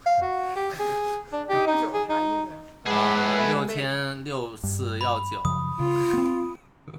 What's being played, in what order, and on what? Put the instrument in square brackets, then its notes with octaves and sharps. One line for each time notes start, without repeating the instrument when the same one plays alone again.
[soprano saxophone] F5
F#4
G4
G#4
D4
G4
D#4
G#4
D#4
[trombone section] G#3 [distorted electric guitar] G#4 E5 [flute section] B4 [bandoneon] F#5 A5 B5
[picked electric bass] G2
[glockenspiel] B5
[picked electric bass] F#2 C#3 F3 [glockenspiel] D#6
[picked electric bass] C#3 [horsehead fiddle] F4
[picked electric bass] B3 C4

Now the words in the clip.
哎，六六九啥意思呀？呃，六天六次要九，